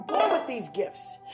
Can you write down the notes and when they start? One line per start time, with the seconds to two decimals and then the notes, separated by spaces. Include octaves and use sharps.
0.09 G#4
0.14 D5
0.20 E5
0.25 E4
0.31 E5